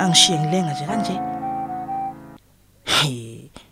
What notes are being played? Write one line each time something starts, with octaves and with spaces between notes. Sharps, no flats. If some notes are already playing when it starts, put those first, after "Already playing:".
Already playing: D#3 G3 D#4 F#5
E2 C#3 E3 A3 C4 F5
F#5
G5
F#5
G5